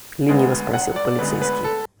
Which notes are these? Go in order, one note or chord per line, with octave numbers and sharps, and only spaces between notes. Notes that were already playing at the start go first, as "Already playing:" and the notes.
D2 D3 G#3 B3
E1 F#5
D5
D2 D3 G#3 B3 B4
B4
A4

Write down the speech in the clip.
лениво спросил полицейский.